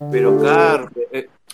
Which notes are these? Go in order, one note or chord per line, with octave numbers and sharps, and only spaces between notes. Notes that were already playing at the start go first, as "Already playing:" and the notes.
Already playing: D3
G4
A3 D4 F4
A4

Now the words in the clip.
Pero, Car, eh,